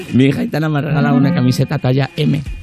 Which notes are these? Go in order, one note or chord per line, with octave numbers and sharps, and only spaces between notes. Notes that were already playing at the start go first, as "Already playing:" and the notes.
D#3
A#3
B3
F3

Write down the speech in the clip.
Mi hija Aitana me ha regalado una camiseta talla M.